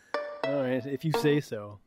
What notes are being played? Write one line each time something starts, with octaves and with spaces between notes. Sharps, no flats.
D5
E5
A#3